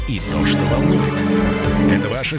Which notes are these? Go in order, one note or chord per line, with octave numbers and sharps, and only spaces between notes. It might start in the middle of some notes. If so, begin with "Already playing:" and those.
F#2 C#3 G#3 D4 G#4
A4
B4